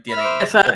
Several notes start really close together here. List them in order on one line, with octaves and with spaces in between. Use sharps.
B5 F6 E5 D6 C5